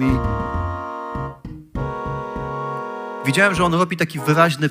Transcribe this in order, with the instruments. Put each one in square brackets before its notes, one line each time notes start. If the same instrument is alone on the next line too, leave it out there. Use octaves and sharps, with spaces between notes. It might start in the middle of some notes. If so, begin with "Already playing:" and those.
Already playing: [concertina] A#3 C#4 F4 A#4 D#5
[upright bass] A#2
G#2
G#2
F2
C#3
D#3
[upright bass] C#3 [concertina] G#3 B3 F#4 A#4 C#5
[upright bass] C#3
C#3
D#3
[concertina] B3 D#4 G#4 D#5 F#5